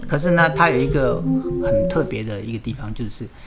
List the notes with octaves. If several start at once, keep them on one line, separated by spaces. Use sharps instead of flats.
C5
D3
G4
A#4
G#4
E3
C4
F4
C#5
F3
F#4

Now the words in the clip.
可是呢，它有一个很特别的一个地方，就是